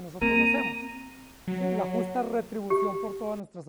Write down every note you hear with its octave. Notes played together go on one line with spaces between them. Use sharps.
A#3 C4 A#5 D#7
F#3
G4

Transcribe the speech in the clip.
nosotros hacemos la justa retribución por todas nuestras